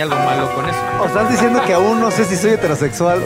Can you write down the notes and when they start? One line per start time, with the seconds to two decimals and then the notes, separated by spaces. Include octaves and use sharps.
0.12 B3 F#4 D5 F#5 D6
2.11 C#5